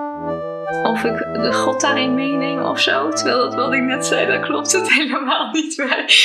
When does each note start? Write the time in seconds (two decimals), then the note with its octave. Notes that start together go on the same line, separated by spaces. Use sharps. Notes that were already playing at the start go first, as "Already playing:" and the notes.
Already playing: D4
0.13 E2
0.27 D5
0.40 E3
0.67 E3 G5
0.94 E2
1.07 E5
1.22 E2
1.38 D5
1.48 A2 C5
1.76 A2
1.89 D5
2.02 E3
2.30 E3
2.57 A2
2.84 A2
3.12 A2 E5
3.38 A2
3.52 E5
3.65 E3
3.92 E3 D5
4.20 A2
4.33 D5
4.47 A2
4.74 A4